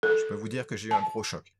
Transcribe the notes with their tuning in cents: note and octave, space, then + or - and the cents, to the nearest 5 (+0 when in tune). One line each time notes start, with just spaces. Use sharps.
A4 -5
A5 -30